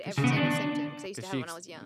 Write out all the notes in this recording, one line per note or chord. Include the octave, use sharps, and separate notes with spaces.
C#3
B3
D#3
D4